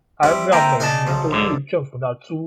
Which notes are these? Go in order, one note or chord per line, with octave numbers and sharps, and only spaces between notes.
G3 C4 E4
A#3 C4 E4 G5 A#5
C#3 D4 D#5 G#5 A5
B1 F3
D3